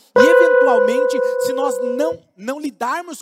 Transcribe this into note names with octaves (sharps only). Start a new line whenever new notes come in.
B4 C5 F#6